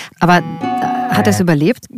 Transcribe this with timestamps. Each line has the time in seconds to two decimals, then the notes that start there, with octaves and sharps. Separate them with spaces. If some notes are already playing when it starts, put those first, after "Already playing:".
0.19 E3
0.61 B3 C#4 F#4
1.12 G#2